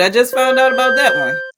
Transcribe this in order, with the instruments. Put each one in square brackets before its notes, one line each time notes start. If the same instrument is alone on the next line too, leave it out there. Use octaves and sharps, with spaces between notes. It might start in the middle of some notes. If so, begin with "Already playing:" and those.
[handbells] C5 [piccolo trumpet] G6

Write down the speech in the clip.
I just found out about that one.